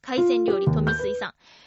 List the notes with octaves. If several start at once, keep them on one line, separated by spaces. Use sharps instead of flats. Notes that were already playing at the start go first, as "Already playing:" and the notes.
F4
G4
D#2
G6
B4